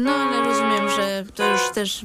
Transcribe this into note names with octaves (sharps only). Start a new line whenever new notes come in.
C#3 C#4
F3 F4 F#4 B4